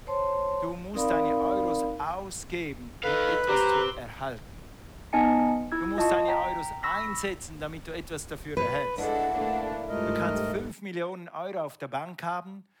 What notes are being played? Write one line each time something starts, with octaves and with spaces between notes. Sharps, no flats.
C5 C#5 A5 C6
C4 D#4 A#4 D5 F5 B5
D#4 A4 B4 F5
C4 G4 A#5
B3 D#4 D#5 G#5 A5 C#7
E4 E6 G#6
F4 D#5 A5 C#6
G5 A#5 B6
B5 C#6 E6 A#6 B6
B4
G#3 D4 E4 A4 F#5
A3 A#3 D4
G#2 G3 A3 F4 A#4 D#5
A4